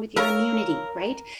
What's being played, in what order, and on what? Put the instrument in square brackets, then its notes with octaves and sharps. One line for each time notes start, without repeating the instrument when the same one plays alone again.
[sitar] A#4 [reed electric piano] C#5 F5 E6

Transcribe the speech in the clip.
with your immunity, right?